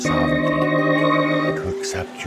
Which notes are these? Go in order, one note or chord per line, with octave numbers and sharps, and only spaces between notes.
D#3 D4 C5 D#5 C#6 A#6